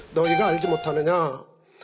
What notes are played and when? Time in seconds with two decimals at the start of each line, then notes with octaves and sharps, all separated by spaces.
0.24 G5
0.62 F5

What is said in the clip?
너희가 알지 못하느냐?